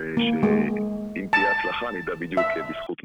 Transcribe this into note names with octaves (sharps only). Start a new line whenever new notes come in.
A#3
G#3
A5
E5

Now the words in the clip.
שאם תהיה הצלחה נדע בדיוק בזכות